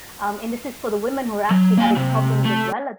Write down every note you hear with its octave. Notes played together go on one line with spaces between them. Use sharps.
F#3
A#3 G#5
C3
A3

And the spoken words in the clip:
Um, and this is for the women who are actually having problems as well at